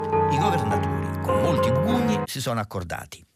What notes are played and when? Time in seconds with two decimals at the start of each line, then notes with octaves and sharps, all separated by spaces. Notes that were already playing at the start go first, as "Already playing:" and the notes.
Already playing: F#2 D#3 G#3 A4 A5
0.12 F#2 D#3 G#3 A4 A5
0.38 G5
0.41 G#4 G#5
0.70 F#2 D#3 G#3 G#4 G#5
1.28 F#2 D#3 G#3 C5 C6
1.58 C5 C6
1.87 G#2 D#3 G#3 B3